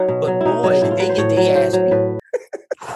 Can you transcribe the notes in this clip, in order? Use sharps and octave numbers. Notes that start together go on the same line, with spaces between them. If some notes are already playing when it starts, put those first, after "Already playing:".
Already playing: F#3 D#4
B2
F#3
B2 D#4 E4
F#3
A2 E4
F4
F#3 B4
C5
A2 C#5
F#3
A2 C5
F#3
A2 B4